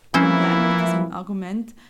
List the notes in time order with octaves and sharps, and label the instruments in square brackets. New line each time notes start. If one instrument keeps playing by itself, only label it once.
[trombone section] E3 A#3 E4 [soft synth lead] F3 [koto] C4 C#4 C5